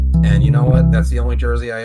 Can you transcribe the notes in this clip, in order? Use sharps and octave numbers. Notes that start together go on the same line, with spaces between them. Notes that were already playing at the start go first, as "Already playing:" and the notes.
Already playing: C2
E3
C3
D3
D3
C2 E3